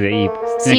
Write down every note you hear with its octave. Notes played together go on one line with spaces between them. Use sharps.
A#3
A3
A#3
A#3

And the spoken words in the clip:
de ahí, pues. Tienen